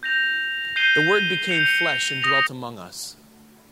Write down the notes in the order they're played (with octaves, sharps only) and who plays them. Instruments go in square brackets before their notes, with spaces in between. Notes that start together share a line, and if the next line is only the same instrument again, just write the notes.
[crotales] G6 A#6 F7
G6 C7 D#7 G7
G6 C#7 F7
D#6 A#6 F7